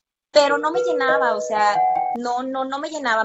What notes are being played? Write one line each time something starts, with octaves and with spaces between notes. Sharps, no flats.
A#4
B4
D#5
G#5
F#5
G5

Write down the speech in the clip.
pero no me llenaba, o sea, no, no, no me llenaba.